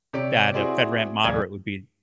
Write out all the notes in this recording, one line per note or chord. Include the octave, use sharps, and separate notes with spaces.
C3 G4 C#5 D5 D7
C4 E4 F#4 G#4 C5 D5
D#1 C2 F3 G#4 D5 G#6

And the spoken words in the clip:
that a FedRAMP moderate would be